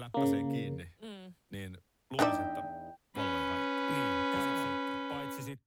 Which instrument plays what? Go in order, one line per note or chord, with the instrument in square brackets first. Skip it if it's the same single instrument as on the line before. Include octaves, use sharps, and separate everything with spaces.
[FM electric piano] C#3 A#3
[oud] E2 D#4 E5 [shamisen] D4 D5 [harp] G5
[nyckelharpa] C#4 B4